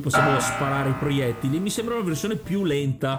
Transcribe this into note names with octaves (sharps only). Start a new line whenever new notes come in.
A#1 G5 E6 F6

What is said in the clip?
possiamo sparare i proiettili. Mi sembra una versione più lenta,